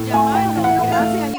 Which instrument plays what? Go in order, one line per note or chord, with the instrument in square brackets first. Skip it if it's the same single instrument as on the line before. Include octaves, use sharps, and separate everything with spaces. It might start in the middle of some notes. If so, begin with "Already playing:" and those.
Already playing: [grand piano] A2
A3 G#5
A2 G5
E3
F#5
A2
F5
A3